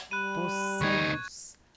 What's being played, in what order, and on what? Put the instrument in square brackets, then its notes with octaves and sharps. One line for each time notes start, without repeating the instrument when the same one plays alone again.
[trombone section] G3 [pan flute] B5 [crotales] F#6 D#7
[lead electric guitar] D2 D#4 [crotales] C#6 G#6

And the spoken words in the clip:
possamos